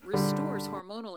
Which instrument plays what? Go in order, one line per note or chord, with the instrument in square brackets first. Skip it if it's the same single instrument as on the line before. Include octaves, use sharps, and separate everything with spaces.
[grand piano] D3 G3